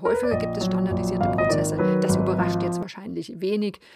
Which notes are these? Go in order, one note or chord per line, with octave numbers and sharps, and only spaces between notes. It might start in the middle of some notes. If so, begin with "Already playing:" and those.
A#4
B4
D5
A#1 D#5
F#3
A#1
G#1 F5
D#5
D#3 D5
F#3 B4
G#1
F3